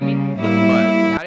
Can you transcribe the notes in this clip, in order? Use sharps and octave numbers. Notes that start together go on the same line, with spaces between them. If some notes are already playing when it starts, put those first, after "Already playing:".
Already playing: C#3 G3 A#3
A2 G3 A#3 E4